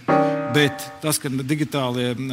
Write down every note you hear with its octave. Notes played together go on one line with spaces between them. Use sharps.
D#3 C#4 D4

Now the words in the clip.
Uh, Bet tas, ka digitālie